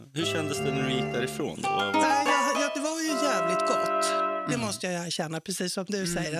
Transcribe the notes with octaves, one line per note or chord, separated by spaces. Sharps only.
G#2 G4 E5
D2 F5
G4
F5
D#4
G#4
C#5 D5 G#5 B5
D#5 E5
G3 D4 F4 E5